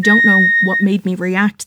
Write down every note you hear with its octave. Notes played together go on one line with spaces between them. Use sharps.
A#6